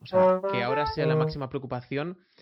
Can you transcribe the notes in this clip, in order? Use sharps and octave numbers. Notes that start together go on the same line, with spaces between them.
F#3
G3
A4
D#3